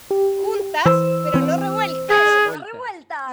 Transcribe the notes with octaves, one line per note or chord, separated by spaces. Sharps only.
G4
E3 C5 E6
E3 C4
G#4